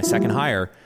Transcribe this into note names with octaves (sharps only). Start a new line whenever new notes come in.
F3 G3 A3 E4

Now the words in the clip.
second hire,